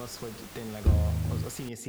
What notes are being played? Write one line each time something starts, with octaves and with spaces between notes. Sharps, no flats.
D#2 G#2